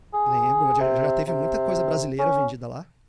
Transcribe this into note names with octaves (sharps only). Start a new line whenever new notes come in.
G#4
C3
C3
C#4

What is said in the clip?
Lembro, já, já teve muita coisa brasileira vendida lá.